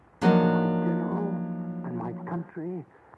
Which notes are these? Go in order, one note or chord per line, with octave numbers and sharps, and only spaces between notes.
F3 F#3 A#3 D4 D#4 F#4